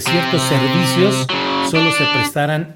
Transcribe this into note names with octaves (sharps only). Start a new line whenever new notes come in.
C3 C4
C#3 F#3
D4